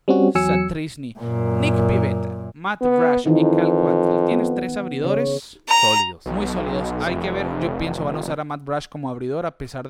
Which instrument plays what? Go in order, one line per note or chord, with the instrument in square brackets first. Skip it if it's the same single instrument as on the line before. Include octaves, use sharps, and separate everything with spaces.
[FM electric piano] G3 C4 C#4 F#4
E2 F#3 G#5 E6 C#7
[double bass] F#2 A#2
[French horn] B3
[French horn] F2 [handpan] D#3 E3 D#4
[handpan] B3
[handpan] C#3 [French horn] C#5
[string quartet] A#5
[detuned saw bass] B1
F1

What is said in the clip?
Satrisny. Nick Pivetta, Matt Brash y Cal Quantrill. Tienes tres abridores Sólidos. muy sólidos. Hay que ver, yo pienso van a usar a Matt Brash como abridor, a pesar